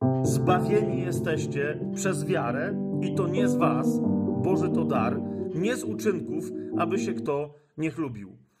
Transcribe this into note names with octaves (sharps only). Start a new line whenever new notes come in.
C3
D2
D2
F3
C3
D2
D2
F3
G3
D3
D3
B3
G3
D3
D3
B3
D#3
A#3
G2
G3
D#3
A#3
G2
G3
F#3
D#4
A2
A#3
F#3
D#4
A2
A#3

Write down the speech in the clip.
zbawieni jesteście przez wiarę, i to nie z was, Boży to dar, nie z uczynków, aby się kto nie chlubił.